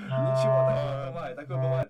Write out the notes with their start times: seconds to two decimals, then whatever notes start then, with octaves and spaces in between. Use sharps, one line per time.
0.08 C3
1.46 C3